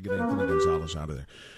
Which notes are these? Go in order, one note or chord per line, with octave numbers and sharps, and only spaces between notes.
B4
A#3
C#4
B4
G4